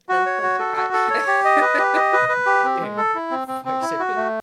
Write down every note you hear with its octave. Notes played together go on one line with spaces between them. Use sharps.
F#4
C#5
F#4
A4
F#4
A4
C#5
G4
D#5
B4
G4
D#5
B4
B4
G4
C4
G#3
A4
E4
C4
C4
C4
E4
F#4
A3